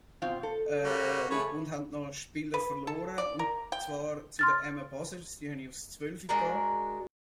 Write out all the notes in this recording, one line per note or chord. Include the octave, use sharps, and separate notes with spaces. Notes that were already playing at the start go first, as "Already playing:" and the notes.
B2 C4 F4
A4
G3 A#3 F#4
A3 G#4 A4 B4 C#5
B4
A4
D5
A#4
G5
C6 F6 A6
G#3 D4 F#4 A#4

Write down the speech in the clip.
ähm, und haben noch Spieler verloren, und zwar zu den Emma Buzzards, die habe ich aufs 12 da.